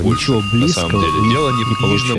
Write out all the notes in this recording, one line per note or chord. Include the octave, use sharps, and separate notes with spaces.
D#6
F7
F7
C#6
C#7
D#6
F7